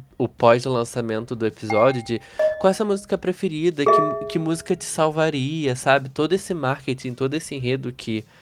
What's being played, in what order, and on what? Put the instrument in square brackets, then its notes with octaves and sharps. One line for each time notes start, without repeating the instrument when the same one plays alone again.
[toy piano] G5
D#5
G#4 E5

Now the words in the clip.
o pós-lançamento do episódio de qual é essa música preferida, que, que música te salvaria, sabe? Todo esse marketing, todo esse enredo que